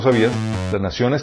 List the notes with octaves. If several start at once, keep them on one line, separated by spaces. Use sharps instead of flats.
B2
A2
F#2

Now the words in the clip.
sabías, las naciones